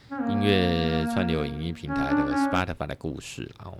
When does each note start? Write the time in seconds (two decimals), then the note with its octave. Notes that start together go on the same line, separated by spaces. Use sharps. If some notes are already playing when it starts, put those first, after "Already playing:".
0.11 C#4
0.21 A#3
1.88 C#4
2.08 D4
2.30 C#4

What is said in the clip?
音乐串流影音平台那个 Spotify 的故事啊。